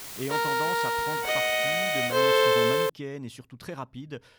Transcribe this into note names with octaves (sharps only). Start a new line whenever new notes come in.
A#4
D#5 F#5
A4 C5